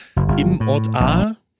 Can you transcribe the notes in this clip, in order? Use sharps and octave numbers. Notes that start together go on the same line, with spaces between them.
F#1
G1
A2
A#1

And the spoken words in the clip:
Im Ort A